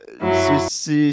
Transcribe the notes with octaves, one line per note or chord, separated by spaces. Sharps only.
F#2 F#3 E4